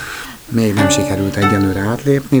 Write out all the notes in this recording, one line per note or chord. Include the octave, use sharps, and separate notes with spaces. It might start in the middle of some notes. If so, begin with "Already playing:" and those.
C#3 D4
A4 F#5